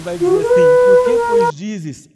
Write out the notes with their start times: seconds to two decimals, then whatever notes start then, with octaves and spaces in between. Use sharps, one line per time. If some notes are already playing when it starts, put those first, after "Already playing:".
0.20 F4
0.27 F#4
0.34 G#4
0.42 A#4
0.49 B4
1.06 A#4